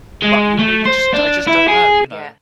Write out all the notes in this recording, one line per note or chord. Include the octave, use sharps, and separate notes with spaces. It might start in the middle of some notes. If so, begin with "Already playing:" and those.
G#3
A3
C5
D4
E4
G#4